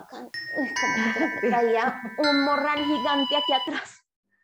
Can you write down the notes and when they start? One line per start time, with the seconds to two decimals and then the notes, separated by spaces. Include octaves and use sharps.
0.34 A#6
0.76 B5 G6 A6 B6 C#7
2.24 F6 F#6 A6 C7
2.77 B5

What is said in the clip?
acá, como que traía un morral gigante aquí atrás.